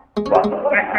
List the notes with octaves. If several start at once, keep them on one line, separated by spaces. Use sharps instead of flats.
G#3
C#4
G4
G#3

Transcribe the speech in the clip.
Wah.